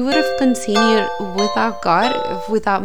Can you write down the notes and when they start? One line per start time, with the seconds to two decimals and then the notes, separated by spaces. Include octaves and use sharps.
0.12 G4 C5 F5
0.75 B4 F5 A5 D6 G6
1.38 D5 F5 C6
2.02 B4 D5 A5 E6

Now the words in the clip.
would have continued without God, without